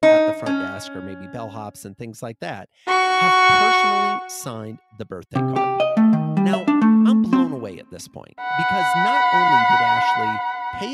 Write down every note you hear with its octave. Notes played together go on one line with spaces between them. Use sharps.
D#4
C#4
F#4 C#6
C3
G4
D#5
A3
D#3
G3
E5
D4
A3
C4
F#5 B5